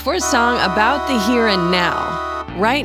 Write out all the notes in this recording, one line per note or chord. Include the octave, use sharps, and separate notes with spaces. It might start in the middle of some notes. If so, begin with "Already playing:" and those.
E4 F#4 D#5 F#5 B5 D#6